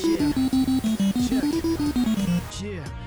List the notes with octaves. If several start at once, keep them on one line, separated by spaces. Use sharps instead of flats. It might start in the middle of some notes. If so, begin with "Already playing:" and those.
E4
D4
C4
C4
C4
A3
G3
B3
C4
D4
E4
E4
D4
B3
A3
G3
F3